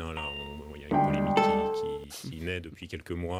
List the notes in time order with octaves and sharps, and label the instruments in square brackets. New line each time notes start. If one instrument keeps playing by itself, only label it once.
[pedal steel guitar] A#5
[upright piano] D2 G5 [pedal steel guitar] G3 G#3
[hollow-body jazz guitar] A4